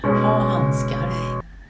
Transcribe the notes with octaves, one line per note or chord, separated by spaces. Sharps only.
B2 G#3 C#4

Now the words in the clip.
ha handskar. Nej.